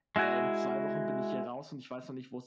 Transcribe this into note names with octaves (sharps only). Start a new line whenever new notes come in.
G#3 E4 F#4 G#5